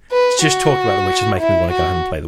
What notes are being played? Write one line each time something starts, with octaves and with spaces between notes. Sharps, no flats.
B4
F#4
E4
F#4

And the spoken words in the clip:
Just talking about the Witcher is making me want to go home and play the